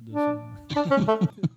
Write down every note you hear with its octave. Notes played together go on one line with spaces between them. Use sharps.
D4
D4
C#4
A3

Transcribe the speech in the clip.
Dus,